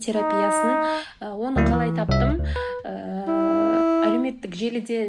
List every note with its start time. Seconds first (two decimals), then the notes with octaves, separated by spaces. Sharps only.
0.14 D#4
1.56 D2 F#3 A#3 E4
1.73 E3
2.09 C2 E5
2.40 D2
2.56 B4
3.28 E4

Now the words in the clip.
терапиясын. Ә, оны қалай таптым? Ә, әлеуметтік желіде